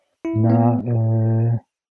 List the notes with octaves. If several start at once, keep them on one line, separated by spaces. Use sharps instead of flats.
E4
B3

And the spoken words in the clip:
na, e,